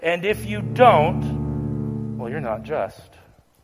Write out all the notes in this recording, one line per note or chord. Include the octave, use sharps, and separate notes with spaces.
D2 A#2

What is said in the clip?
And if you don't, well, you're not just.